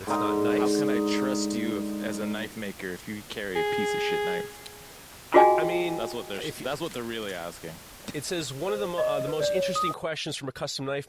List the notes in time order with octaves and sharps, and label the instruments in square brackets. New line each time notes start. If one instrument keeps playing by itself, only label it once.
[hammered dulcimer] G#2 D3 D#4
[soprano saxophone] G#4
[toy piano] F4 F#4 G#4 D#5 G5 G#5
[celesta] C5
D#5
B4
D5
C#5
D#6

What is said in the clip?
It's How- not nice. How can I trust you if, as a knife maker if you carry a piece of shit knife? I, I mean, That's what they're. If, that's what they're really asking. it says one of the mo- uh, the most interesting questions from a custom knife